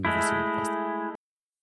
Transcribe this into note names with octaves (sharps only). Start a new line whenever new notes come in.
G#3 A3 E4